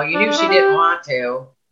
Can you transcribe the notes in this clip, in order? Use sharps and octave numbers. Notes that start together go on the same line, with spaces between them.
D4
D4
E4
G4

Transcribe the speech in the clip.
You knew she didn't want to.